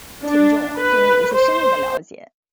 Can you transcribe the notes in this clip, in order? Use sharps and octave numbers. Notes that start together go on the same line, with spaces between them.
D4
B4
C5